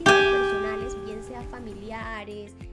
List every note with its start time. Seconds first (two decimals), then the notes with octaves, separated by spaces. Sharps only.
0.06 G4 G#5